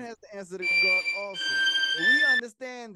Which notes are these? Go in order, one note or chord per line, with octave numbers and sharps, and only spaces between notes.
D7
G6
A6